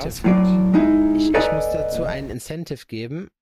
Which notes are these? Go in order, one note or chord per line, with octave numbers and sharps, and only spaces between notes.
A2 F#3 D5
G#3 D#4 E4
A4 B4 D5 D#5 G#5 A#5